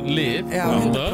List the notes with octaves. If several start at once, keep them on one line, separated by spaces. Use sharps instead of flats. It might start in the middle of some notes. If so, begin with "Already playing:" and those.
Already playing: D#2 C#3 F3
C2 A#2 G3 A#3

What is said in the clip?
lið Já, núna.